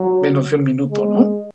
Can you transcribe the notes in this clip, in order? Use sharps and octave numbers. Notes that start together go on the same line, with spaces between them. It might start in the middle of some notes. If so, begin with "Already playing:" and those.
Already playing: F#3
G#3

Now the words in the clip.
menos de un minuto, ¿no?